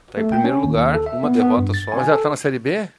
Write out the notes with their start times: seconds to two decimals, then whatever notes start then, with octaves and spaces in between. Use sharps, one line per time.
0.17 A3
0.32 G5
0.44 C#4
0.64 D#2
0.94 A4
1.06 E5
1.23 B3
1.40 B3
1.57 G2
1.74 A6
1.92 G#5
2.12 A4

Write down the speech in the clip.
Tá em primeiro lugar, uma derrota só. Mas ela tá na Série B?